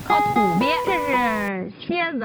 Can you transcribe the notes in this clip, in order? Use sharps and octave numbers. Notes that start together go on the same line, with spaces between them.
G#4
G#4
B4
B4
B5